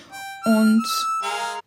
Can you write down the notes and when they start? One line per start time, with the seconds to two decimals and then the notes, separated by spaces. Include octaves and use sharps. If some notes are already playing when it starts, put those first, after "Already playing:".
0.12 G5
0.43 F6
0.79 E6
1.22 G#3 A#4 F5